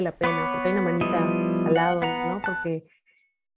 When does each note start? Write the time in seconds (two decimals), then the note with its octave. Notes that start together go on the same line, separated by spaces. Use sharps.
0.24 B3 B4 C#5 D6
1.01 F3 G3 B3 E4 D#5
1.76 F#5
2.02 B3 F#5 A#5
2.44 A5 F#6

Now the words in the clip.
la pena, porque hay una manita al lado, ¿no? Porque,